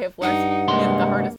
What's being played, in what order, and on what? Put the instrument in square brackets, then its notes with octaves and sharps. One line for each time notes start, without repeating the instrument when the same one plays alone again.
[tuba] G2 [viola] D#4 [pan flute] F#5
[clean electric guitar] C3 G#3 C6 [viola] A#3